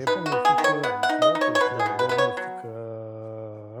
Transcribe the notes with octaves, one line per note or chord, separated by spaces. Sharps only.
D#4 B4
F#4
B3
G#4
D#3
C#5
B3 F#5
F#5
D#4
D#5
D#4
C#5
C#5
B2 B4
G#4
B2
B4
B3 B4
C#5
F#3